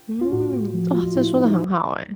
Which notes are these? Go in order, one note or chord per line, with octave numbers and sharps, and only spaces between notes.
F4
A2 F#4
A2
F3
F3 F4
A2 E4
A2 D#4